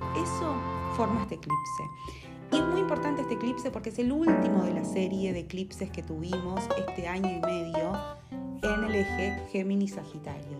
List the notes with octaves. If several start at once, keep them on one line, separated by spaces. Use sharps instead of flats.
F2 C3 A4 C5
C6
E3 C4 E4 F4 G4 B4 D#5
F#3 G3 A3 B3 C#4 D#4
C5
A#3
C#5
F#4
F#4
E5
D#4
D4
F#3 C4
G1 G3 G#4 D6 F#6
F2 G4 B6
E2 B3